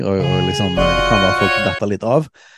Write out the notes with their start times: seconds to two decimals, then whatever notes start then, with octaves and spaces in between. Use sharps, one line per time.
0.20 C#3 G#4
0.77 F#1 F4 F#4 D5 D#5 F#5
1.39 C#5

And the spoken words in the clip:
Og, og liksom, eh, det kan være folk detter litt av.